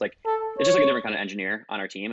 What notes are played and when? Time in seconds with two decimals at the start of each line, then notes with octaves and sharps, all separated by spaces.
0.26 A4
0.58 C#5